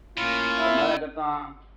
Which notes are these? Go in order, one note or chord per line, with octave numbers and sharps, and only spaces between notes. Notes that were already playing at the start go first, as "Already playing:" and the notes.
A2 A#3 C#4 F4
E4